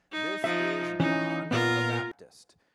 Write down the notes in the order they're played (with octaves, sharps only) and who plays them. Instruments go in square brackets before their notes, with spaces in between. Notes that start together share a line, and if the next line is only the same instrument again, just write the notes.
[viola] D#4
[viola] F3 D#4 [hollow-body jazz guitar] E5
[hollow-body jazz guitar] E3 C#4 [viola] D#4
[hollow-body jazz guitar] A#2 B3 [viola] F4 A#4